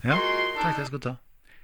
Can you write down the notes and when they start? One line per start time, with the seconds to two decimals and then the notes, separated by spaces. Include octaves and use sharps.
0.11 A#2 G#3 F#4 C6
0.56 D4 D#4 A4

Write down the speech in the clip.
Ja, det tenkte jeg skulle ta.